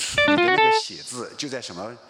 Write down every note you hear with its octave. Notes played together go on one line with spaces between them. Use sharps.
D5
D4
F4
F#4
A4